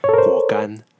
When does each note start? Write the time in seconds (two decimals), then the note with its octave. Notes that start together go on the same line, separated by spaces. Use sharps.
0.04 C#5
0.09 A4
0.13 A#4
0.18 C5